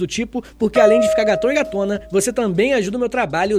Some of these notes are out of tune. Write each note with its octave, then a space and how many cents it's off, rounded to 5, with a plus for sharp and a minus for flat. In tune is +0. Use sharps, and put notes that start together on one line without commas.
D#5 +35